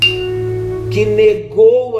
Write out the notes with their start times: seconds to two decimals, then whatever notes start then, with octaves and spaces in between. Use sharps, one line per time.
0.02 F#4 F7